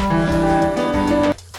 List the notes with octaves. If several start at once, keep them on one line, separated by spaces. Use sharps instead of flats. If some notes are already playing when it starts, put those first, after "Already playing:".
Already playing: G3
E3
D4
G4
D4
B3
G2
D4